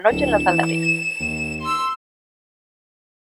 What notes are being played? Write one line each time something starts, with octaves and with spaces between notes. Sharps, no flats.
D1 E7
E3
D#2
C6 E6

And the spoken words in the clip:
noche en la sala